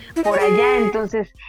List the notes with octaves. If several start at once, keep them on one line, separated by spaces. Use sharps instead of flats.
E4
D#5
C#5
G#4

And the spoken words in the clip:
por allá, entonces